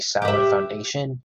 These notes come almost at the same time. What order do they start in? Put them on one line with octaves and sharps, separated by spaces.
G4 B4 E5